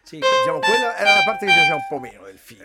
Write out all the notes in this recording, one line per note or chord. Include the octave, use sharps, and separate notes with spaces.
C5
A5
G5
G5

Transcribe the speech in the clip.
Sì, diciamo, quella era la parte che mi piaceva un po' meno del film.